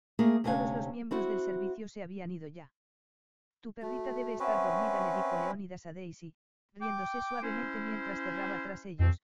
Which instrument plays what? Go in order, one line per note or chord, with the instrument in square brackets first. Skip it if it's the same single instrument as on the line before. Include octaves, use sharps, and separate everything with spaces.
[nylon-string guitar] A3 A#3 G#4 A#4
D2 C3 C4 C#4 F5 G#5
C4 E4 F#4
[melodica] A3 [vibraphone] F#4
[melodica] C4 C#4 B4 [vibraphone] E5 F#5 C#6
[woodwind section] G5 D6
C#4 E4 C5
[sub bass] F2 [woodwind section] B2 C4